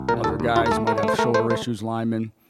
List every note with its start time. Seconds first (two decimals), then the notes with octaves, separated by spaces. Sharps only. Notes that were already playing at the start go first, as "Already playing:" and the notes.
Already playing: C2
0.09 A#2 A#4
0.24 D#2 A4
0.40 D#2
0.56 D#2 F4
0.66 A#4
0.71 A3 A4
0.87 A3 A#4
0.98 C#5
1.03 A3
1.08 C5
1.19 A3 A#4
1.34 A3 C5
1.50 A3 C5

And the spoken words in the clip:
other guys might have shoulder issues, linemen,